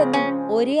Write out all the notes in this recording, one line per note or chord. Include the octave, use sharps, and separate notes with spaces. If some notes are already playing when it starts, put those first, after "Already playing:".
Already playing: C#3 F3 G#3 C4
C#4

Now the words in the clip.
എന്നും ഒരേ